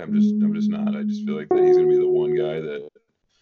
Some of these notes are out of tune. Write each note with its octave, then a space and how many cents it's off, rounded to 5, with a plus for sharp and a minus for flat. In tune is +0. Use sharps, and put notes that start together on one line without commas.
G#3 +20
F#4 -25